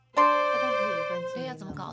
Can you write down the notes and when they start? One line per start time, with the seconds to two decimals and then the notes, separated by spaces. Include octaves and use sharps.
0.17 D4 C5 D5 C6